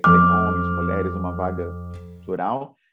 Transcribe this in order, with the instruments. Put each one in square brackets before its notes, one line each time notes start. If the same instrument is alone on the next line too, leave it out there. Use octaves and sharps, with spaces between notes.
[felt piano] F2 A4 F6 [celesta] D6